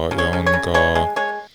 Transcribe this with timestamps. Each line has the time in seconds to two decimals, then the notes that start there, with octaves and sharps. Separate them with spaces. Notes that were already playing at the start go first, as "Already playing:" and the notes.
0.11 C#3
0.18 C#5
0.33 C#3
0.46 C#5
0.53 C#3
0.74 G#3 C#5
0.95 G#3
1.16 G#3 C#5